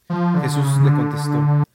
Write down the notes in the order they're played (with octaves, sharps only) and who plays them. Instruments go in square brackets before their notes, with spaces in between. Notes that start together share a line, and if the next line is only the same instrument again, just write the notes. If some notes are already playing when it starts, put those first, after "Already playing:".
[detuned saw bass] F3
D3
C#3
C#3
D3